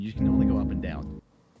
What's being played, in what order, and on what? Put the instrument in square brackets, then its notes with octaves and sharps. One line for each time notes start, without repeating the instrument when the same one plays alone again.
[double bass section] G1 C#2 D#3 G#3 C4
D#2